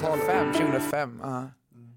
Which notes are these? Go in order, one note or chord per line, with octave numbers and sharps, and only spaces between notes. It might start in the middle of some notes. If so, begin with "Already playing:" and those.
Already playing: G1
A4
G2 D3 G3
E4